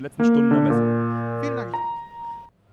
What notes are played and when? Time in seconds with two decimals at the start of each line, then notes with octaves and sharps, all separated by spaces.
0.20 A#3
0.51 D3
0.70 A#2
1.74 A#5